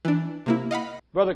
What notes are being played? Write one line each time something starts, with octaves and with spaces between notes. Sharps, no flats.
E3 D4
C3 A#3 E4
D#5 F5 F#5 B5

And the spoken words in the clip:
Brother